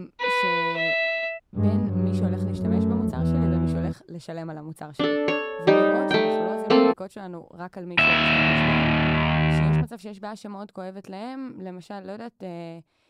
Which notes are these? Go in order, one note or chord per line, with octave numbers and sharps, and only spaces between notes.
B4
E5
G2 G#3
G2 F#3
F#2 A3
E2 E3
D4 A4
C#5
G3 D#4
A3 G5
A3 A#3 C4 A4
D#2 E5